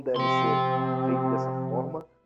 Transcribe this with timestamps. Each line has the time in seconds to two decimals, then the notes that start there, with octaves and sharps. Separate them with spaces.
0.16 C3 F3 C4 C6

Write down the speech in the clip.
deve ser feito dessa forma,